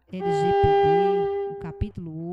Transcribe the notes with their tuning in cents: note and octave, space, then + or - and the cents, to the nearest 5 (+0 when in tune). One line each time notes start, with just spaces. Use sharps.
G4 +30